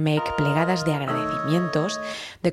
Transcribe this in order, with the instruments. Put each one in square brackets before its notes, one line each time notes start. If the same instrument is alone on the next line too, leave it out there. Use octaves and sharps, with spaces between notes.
[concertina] F4 D#5 [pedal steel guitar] A#4
[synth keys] D#3 A3 D#4 [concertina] C#5 D#5 [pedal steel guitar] E6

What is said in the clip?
Meck, plegadas de agradecimientos, de